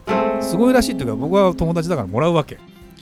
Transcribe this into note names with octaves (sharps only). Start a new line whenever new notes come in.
G#3 A3 C4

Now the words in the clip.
すごいらしいっていうか僕は友達だからもらうわけ。